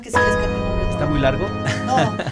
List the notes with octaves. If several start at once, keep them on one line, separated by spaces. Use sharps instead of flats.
F2 G#2 B4 D#5 B5 G#6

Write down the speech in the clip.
que sí les cambio el nombre. ¿Está muy largo? No,